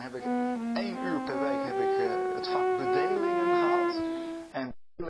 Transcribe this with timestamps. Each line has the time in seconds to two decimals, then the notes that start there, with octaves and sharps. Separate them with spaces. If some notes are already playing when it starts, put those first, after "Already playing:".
0.21 B3
0.59 A#3
0.97 C4
1.34 C#4
1.71 G4
2.08 F#4
2.46 F#4
2.84 F#4
3.20 F4
3.96 E4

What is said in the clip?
heb ik één uur per week heb ik het vak bedelingen gehad. En